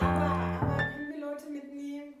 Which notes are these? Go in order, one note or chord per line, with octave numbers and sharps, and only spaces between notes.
F2
D#1
A6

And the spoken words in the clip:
Aber, aber können wir Leute mitnehmen?